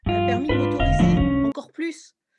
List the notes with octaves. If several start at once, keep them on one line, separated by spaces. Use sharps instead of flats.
G2 F3 F4
G#2 D4 F4 B4
E1 D3 D#5 F5
E1 C2 A2 D3 F3
C2 C#4 D4